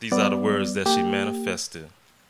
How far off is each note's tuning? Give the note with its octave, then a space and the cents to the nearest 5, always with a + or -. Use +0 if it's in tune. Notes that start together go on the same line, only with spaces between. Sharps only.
G3 -25 B3 +0 D5 +0
A#3 -25 G4 +0 G5 +0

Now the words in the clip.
These are the words that she manifested.